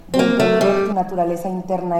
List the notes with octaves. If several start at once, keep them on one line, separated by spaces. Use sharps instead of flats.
C4
A#3
A3
G3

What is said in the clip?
de entender tu naturaleza interna.